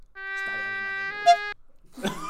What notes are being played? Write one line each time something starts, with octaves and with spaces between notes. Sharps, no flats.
G4
G#4
F5